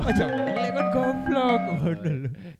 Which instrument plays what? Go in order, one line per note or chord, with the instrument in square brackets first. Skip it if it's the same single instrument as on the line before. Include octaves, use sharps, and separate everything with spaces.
[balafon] C4 F#5
A#4
C5
C4
C#5
D#5
F#3 F5
F#3 F#5
C4
C4
F#3 F5